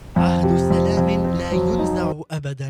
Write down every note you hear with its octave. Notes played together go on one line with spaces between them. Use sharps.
F2
C3
F2
F2
C4
F#3
D#4